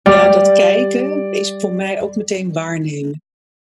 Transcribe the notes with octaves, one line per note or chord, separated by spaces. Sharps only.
G3 D5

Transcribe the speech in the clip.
Ja, dat kijken is voor mij ook meteen waarnemen.